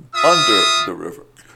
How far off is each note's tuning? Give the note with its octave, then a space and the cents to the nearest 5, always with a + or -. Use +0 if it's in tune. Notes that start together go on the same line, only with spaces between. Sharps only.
F4 +0 E5 +0 D#6 +0